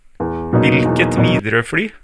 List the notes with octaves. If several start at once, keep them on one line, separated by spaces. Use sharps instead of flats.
E2
B2 F#3 A#3 D#4
E2
B2 F#3 A#3 D#4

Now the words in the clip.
hvilket Widerøe-fly